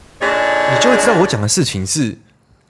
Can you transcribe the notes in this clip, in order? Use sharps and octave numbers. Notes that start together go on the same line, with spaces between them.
A#2 D3 D4 D#4 G#4 C#5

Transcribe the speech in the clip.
你就会知道我讲的事情是